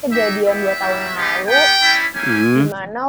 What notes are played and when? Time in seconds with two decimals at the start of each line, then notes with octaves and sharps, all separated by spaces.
0.11 G#3 D#4 G4 E5
0.45 B3 E4 G4 E5
0.79 G3 A#3 E4 G4
1.13 G#3 B3 D#4 G4
1.46 B3 G4 G5
1.80 G3 C#4 E4
2.13 A#3 C#4 E4 G4 G#5